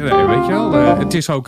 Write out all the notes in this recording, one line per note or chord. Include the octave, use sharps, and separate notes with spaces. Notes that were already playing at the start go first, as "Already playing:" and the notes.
Already playing: D2
G4
C3 F4
D#4
D2
D4
F3
D3 G3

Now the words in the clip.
Nee, weet je wel, eh, het is ook...